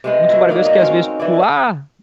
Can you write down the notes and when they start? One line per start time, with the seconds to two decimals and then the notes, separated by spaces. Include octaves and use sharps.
0.04 C3 G#3 B3
0.29 F#3 E4 F#4
0.49 A#3 D#4 D5
0.65 D#4 F#4
0.79 G#3 C4 C#4
1.20 E3 E4 D5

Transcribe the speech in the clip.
muitos barbeiros que às vezes tu lá,